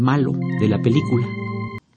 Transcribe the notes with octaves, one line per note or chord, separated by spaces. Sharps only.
C3 F3
C6
A#5
C6
A2 G3 C6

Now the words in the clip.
malo de la película